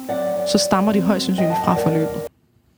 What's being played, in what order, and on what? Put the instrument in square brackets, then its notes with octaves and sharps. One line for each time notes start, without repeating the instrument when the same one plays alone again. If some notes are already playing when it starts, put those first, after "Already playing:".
Already playing: [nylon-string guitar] C4
F#3 D5 F#5
F#2
F#2
C4
F#3
F#2 D#5 G5
F#5 A5
F#2 D5 F#5
A#4 D5
D4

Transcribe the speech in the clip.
så stammer de højst sandsynligt fra forløbet.